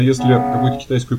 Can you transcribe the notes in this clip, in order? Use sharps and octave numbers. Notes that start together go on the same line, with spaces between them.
C#3 B3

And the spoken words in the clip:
если какую-то китайскую